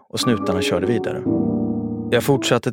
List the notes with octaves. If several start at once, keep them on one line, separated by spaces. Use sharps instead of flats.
G2 D6
C#4 D4 G#4
F#3 C#4
E2 A2 G3 A#3 B3 D4
E4